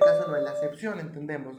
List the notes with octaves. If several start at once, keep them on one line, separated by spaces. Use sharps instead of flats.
D5